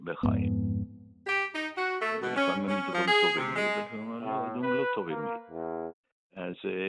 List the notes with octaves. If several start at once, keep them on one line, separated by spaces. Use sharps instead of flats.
F2 G#2 B3
G4
D#4
F#4
A3
B2
C#4
C#4
F3
G#4
C3
G#3
A2
B4
A#3
E2